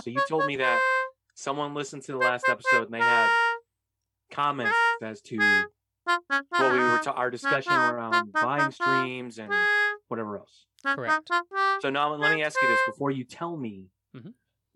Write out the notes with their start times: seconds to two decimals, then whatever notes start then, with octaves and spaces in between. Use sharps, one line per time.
0.16 C#5
0.39 C#5
0.61 C5
2.21 C5
2.44 C5
2.67 C5
3.00 A#4
4.64 G#4
4.71 A#4
5.40 G#4
6.08 F4
6.30 C#4
6.53 F4
6.62 D#4
6.70 C#4
6.78 D#4
7.44 C#4
7.68 F4
7.78 D#4
8.12 F4
8.35 D#4
8.58 D#4
8.81 F4
9.49 G#4
10.85 C#4
11.08 D#4
11.31 F4
11.54 G4
12.22 G#4
12.56 C5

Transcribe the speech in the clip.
So you told me that someone listened to the last episode and they had comments as to well, we were ta- our discussion around buying streams and whatever else. Correct. So now let me ask you this before you tell me Mhm.